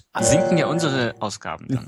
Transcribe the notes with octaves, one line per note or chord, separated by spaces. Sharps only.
A#2 F#3 G3